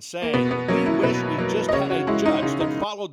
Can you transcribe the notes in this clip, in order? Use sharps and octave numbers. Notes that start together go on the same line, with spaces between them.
A#3
B2 B3
B3
F#3 A#3 C#4
E4
B2 B4
F#3 A#3
D#5
C#3 C#5
F#4
G#3 E4
D#4
C#3 D#4
D#4